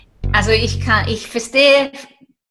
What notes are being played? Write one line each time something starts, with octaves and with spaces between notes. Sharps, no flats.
F#1